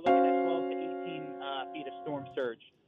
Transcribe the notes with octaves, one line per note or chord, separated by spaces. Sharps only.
C#4 F#4 C5 F5